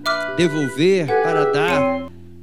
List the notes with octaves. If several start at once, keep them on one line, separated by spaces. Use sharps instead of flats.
B4 E5 D6 F6
G4 A4 B4 F#5 G#5
G#4 E5
C4 C#5 C6 C#7 D#7